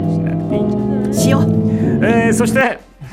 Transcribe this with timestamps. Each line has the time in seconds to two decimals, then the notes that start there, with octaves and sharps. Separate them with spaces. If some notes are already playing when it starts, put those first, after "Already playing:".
Already playing: G#1 G2 E3
0.50 C#2 B2 G#3 D#5
1.16 A#1 G#2 E3 A3 E5
1.82 E1 D2 C#3 F3 A#3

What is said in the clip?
しなくていいんじゃない？しようえーそして